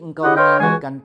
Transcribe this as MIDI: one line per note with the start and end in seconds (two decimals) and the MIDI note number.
0.24 0.34 49
0.24 0.34 64
0.24 0.34 67
0.24 0.34 75
0.24 0.34 78
0.37 0.56 71
0.37 0.56 73
0.37 0.56 75
0.37 0.56 77
0.37 0.56 79
0.37 0.56 84
0.60 0.74 37
0.60 0.74 52
0.60 0.74 56
0.60 0.74 66
0.60 0.74 80